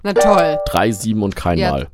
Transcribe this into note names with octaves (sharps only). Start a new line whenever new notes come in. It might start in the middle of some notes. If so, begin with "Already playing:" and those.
A#4 D5 G5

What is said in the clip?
Na toll. Drei, sieben und kein ja, Mal.